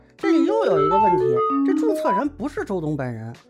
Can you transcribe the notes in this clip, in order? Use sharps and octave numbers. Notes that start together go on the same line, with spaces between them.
E4
C#5
G4
E6
A5
F#4
A4
D#6
C#4
D#4
D#5
B5